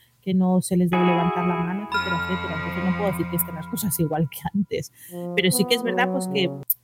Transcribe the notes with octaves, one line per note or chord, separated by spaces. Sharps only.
E4 F#4 G#4
F2 F3 B5 F6
F3
B3
F#3
C#3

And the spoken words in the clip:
que no se les debe levantar la mano, etcétera, etcétera. Entonces no puedo decir que estén las cosas igual que antes. Pero sí que es verdad pues que